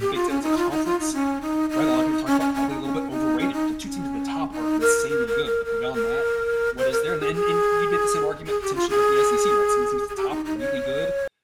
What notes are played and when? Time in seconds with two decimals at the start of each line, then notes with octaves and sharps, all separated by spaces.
0.01 G4
0.15 F4
0.30 C#4
0.43 D#4
0.57 F4
0.71 D#4
0.85 F4
1.00 D#4
1.14 C#4
1.41 D#4
1.70 D#4
2.26 C#4
2.41 C#4
2.54 C#4
2.69 D#4
2.83 C#4
3.11 D#4
3.40 C#4
3.53 D#4
3.82 C#4
4.52 D#4
4.81 A#4
5.09 A#4
5.27 A#4
5.46 A#4
5.65 A#4
5.94 A#4
6.78 C5
6.92 A#4
7.06 A#4
7.20 G#4
7.34 G#4
8.47 G#4
8.62 G4
8.75 F4
8.90 G#4
10.09 G#4
10.16 G4
10.30 D#4
10.45 D#4
10.59 C#5